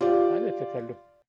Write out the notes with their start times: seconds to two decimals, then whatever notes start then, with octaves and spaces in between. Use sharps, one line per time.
0.01 F4 G4 D5